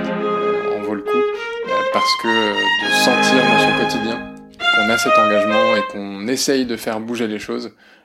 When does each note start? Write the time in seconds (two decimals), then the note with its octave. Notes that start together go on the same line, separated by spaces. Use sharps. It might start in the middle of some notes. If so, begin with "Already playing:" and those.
Already playing: F3 G#3 C4
0.18 G#4
1.07 G#4
1.36 A#4
1.66 C5
1.95 C6
2.25 A#5
2.54 A#5
2.84 D#3 G#3 C4 G#5
4.61 F5
5.06 D#5
5.50 C5